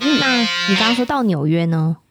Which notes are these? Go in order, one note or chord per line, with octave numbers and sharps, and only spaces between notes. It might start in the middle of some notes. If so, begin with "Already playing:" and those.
Already playing: F3
F#3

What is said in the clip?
嗯，那你刚刚说到纽约呢？